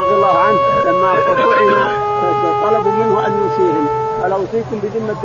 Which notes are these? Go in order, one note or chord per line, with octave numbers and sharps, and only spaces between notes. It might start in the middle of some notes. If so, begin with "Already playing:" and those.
Already playing: C#5
C#5
C5
G#4
A4